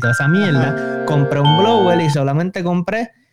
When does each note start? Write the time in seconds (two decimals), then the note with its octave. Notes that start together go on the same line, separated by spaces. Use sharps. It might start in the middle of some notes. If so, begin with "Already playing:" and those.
0.02 F6 G6
0.52 C3 A#3
1.44 A2 A#3 F#5 A5 G7